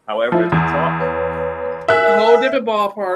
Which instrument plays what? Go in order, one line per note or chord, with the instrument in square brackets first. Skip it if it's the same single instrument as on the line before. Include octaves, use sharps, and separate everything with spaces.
[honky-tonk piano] F3 E4
E2
[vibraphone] B4 C#5
[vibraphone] A#4 G#5 [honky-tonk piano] E5 F#6